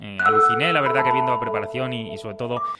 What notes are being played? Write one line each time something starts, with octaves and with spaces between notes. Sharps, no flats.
F#6
A4 F#5 E6
A4 E5 B5
A5
B5
A4 E5
A4 E5
D6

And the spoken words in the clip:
Eh, aluciné, la verdad, que viendo la preparación y, sobre todo